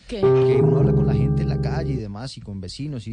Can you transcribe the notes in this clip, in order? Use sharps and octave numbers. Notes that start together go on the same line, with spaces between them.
C3 G4
C3
G#4
D#3
C#2